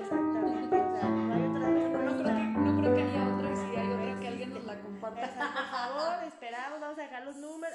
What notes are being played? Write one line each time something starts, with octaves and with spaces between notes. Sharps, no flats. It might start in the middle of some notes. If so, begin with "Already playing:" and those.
Already playing: G4
D#4
F#4
F#4
A2
E3
E4
C4
A3
G2
B3
G3
G3
G3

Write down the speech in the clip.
Exactamente, o sea, no hay otra respuesta. Bueno, no creo que, no creo que haya otra y si hay otra que alguien nos la comparta. por favor, esperamos, vamos a dejar los números.